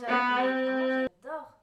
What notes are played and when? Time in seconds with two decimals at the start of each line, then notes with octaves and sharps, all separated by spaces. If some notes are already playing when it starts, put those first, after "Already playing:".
0.08 B3
0.37 C4